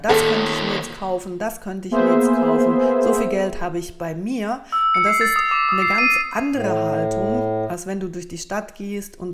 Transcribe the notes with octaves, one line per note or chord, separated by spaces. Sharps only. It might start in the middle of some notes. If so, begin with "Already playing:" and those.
D#2 A#2 A4
A#3 B3 G#4 C5 E5
E6
C#7
C7
A6
D#6
D6
D#6
C7
D#7
A2